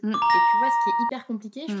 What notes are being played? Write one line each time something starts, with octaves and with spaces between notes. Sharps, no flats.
D6
A#5
A#6